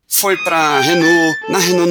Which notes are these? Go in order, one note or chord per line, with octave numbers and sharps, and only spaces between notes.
D#6
G5
A6
A4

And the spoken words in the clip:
foi pra Renault, na Renault